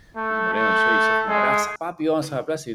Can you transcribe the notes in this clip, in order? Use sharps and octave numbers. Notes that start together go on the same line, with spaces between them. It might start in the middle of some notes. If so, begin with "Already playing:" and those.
A3
A3
G#3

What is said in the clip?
tuve un problema y yo y Sofi me abraza, papi, vamos a la plaza y